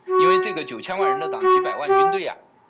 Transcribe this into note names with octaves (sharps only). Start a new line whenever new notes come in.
F#4
G4
F#4
G4